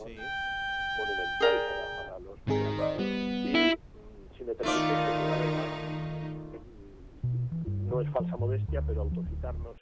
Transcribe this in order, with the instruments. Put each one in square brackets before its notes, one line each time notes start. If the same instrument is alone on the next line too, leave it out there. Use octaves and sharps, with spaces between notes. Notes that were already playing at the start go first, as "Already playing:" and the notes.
[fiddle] G5
[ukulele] G#4 A#4 D5
[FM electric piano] G#2 C4 G#4 [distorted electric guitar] D#3 A#4
[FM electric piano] C5 D5 D#5
[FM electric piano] G3 [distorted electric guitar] B3
[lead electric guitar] E4
[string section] D#3 D#4 [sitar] A3 F4 D5
[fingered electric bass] B2
E3
G2
D3
F3
G#2
D2
F3
D1